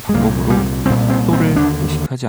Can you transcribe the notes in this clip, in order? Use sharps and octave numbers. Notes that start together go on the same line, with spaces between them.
G#3
C2 A#3
A#2
G3
C2 A#2 C4
C4
C4
D#2 D3 D4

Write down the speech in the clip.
방법으로 속도를 의식하지